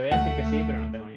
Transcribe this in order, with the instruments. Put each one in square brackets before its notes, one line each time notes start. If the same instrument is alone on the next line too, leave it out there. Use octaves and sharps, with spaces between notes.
[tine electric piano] D2 [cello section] A3 [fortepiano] F#5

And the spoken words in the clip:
voy a decir que sí, pero no tengo ni